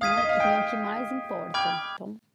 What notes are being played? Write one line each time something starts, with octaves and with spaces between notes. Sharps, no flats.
F5 D#6 G#6 B6 D#7
D#5
F5
G5
G5 B5 D6 F6 G#6